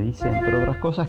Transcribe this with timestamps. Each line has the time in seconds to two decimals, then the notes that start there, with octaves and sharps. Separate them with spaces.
0.19 F4
0.29 F5
0.39 F4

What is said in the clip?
dice, entre otras cosas,